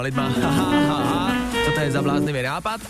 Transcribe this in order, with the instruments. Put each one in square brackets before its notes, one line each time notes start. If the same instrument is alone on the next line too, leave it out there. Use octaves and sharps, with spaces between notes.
[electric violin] B3
[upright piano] G2
A#2
B2
[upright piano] A#2 C#3 [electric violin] C#4
[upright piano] B2 D3
[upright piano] D3 F#3 [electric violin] D4
[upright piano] E3 G3
[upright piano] E3 G3 [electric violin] C#4
[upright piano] D3
A#2 C#3
[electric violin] B3
A#4
[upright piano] C#3 E3
D3 F#3
D3 F#3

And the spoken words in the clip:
lidma. Ha, ha, ha, ha. Co to je za bláznivý nápad?